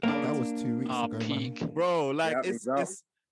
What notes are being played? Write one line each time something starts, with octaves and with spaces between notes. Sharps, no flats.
A#3 D4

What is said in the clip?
But that was two weeks ah, ago, man. bro. Like, Yeah, it's, he's it's.